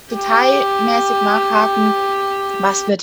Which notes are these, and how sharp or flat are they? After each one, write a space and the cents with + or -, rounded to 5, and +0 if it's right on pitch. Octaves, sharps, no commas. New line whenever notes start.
G4 +5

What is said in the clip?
detailmäßig nachhaken, was wird